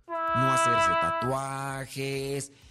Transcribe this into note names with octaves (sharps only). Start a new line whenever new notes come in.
E4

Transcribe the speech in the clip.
No hacerse tatuajes